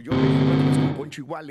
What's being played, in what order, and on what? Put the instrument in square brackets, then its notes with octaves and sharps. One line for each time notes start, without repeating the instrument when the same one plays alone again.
[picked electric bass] G1 C3